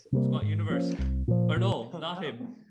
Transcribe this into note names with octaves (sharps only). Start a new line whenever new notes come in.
C3 G3 A#3
G#2
F3 A#3 C#4
C2
A#2 F3
A#2